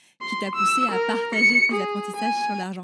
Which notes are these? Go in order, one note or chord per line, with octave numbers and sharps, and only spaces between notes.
C6
E6
A#4
C#7
G#4
G#5